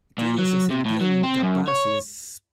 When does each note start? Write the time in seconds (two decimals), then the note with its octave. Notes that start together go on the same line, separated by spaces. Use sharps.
0.18 A#2
0.39 F#3
0.70 C3
0.85 A2
1.01 F#3
1.23 C4
1.42 F#2
1.68 C#5